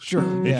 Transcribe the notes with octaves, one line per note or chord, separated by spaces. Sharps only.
F#3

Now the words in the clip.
Sure, It yeah.